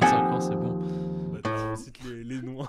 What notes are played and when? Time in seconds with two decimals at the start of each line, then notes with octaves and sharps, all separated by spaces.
0.01 D#2 F3 C4 A4 F#5 G#5
1.45 A2